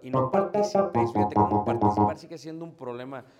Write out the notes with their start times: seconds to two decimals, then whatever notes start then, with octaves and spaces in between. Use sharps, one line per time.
0.13 C3
0.34 G3
0.54 G#3
0.75 G3
0.95 A#2
1.15 G#2
1.36 G#2
1.51 G#2
1.67 A#2
1.81 G#2
1.97 G#2